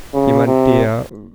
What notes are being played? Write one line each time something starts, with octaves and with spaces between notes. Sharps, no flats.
C#3
C3